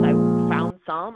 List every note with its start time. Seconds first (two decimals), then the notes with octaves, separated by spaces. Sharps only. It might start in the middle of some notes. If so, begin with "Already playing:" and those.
Already playing: A#2 F3 G#3